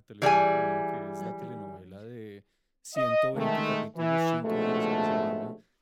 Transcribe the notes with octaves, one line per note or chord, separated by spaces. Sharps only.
E3 G3 G#4 G#5
D#5
D#3 G#3 A3
E3
A#1 D#2 B2 G#3 A3